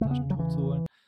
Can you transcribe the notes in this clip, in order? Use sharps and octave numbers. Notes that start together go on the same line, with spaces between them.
E2 C#3 A3
B3
F#3
E3